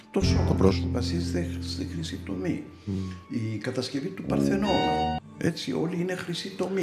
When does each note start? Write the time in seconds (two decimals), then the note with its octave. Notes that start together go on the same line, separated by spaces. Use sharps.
0.22 F2 C3
4.25 C#2
4.64 D#2 F#5 A#5